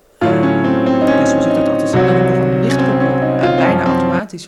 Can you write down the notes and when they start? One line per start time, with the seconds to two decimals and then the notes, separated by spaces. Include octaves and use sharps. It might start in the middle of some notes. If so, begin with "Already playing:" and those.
0.21 A2 F4
0.25 F#3
0.43 C#4
0.64 C4
0.86 C4
1.01 D#4
1.07 C#4
1.50 D#4
1.93 C2 C3 F#3 F#4
2.69 C#4
2.79 C4
2.92 C4
3.00 C#4
3.22 D#4
3.43 F4
3.58 C4
3.64 F#2 F3 C#4
3.86 C4